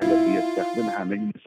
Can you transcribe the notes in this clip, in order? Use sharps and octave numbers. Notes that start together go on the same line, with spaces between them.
E4 F4